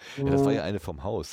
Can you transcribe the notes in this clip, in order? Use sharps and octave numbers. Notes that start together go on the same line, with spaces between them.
C#3